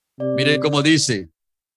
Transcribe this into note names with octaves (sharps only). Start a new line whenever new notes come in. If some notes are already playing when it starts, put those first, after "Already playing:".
C3 D5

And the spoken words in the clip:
Mire cómo dice,